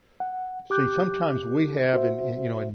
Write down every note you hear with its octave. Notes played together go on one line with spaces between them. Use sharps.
F#5
G4 D6 F#6 G6
F#4 C5 E5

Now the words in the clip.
See, sometimes we have in, in, you know in